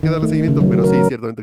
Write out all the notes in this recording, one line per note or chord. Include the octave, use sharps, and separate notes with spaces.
D#3
A3
C#3
F#3
A#4